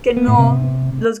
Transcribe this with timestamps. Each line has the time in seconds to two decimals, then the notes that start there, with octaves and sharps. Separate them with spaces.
0.17 B3
0.27 A2
0.38 C3